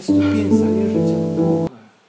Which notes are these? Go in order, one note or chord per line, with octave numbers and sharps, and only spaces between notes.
G2
A3
E3
E3